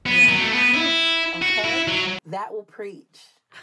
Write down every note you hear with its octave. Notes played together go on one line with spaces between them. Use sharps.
B3
F#3
A3
B3
E4
F#4
E4
F#3